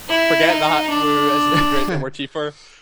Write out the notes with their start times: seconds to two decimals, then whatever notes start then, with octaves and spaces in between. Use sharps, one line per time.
0.08 E4
0.50 D#4
0.89 D4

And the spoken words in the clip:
forget that. Woo, isn't it great that we're cheaper?